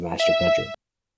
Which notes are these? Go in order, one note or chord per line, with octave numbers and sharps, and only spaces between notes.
E5